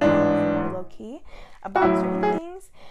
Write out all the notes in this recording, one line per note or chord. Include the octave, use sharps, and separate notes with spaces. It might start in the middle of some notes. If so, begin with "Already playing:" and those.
A1 G#2 E3 D4
F#4
A1 A2 F#3 E4
G#4